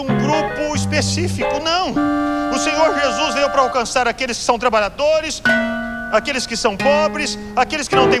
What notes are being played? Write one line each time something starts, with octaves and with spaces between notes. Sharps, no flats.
C#3 G#3 B3 F4 F#4 G#4
F#4 G#4 D5 D#5 G#5
B4 D#5
G2
G#4 C5 D5 G#5 A5
D4 D5 F5 G5
A#3 E5 F#6
G#3
D#2 A2 E3 G4